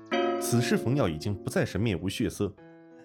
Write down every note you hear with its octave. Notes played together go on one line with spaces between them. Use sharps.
A#3 C#4 F4 F#4 C#5 F5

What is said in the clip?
此时，冯耀已经不再是面无血色，